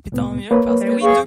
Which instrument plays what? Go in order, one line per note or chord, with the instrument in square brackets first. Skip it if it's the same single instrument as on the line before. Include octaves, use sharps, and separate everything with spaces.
[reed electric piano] C2 A2 B3
A#3 B4 C#5
[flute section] G#4 F5 C#6